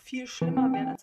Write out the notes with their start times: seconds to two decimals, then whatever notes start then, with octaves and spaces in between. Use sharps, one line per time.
0.14 D7
0.42 E3
0.57 C4
0.74 G5